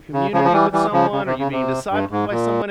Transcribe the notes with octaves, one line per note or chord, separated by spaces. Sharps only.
C#3
C#3 F3
F3
E3 G3
E3 G3
C#3 F3
C#3
C3
C#3
C3
G2
G#2
A#2